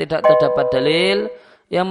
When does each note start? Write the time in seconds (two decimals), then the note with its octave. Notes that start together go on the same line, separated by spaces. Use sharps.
0.24 B4 D#5 G5 C6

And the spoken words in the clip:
tidak terdapat dalil yang